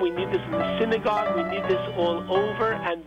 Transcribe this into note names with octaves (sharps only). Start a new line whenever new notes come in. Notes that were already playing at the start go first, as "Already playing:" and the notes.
Already playing: B4
C#2 B2 G3
F#2 C#3 F#3 D5 E5
D5
D2 D3 G3
E5
G2 F#3 D5
E5
E5
D5
E2 B2 G3 C#5
D5
G2 F#3
C#2 B2 G3 C#5
E3 G3